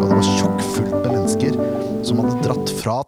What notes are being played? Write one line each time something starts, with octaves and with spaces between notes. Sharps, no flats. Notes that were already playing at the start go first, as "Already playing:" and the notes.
Already playing: G2 G3 B3
G2
B3
G2
G3
G2
D4
G4
A3
B2
D4
G4
A3
B2
B3
D3
G3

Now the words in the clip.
og det var sjokkfullt med mennesker som hadde dratt fra